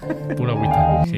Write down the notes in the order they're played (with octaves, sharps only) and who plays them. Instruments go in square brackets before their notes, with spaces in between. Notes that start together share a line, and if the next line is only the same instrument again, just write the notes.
[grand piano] D3 C5
D3
G3
A#5
G#5
D#2 G5
F5
D#2 D#5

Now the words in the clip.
Pura agüita. Sí, sí.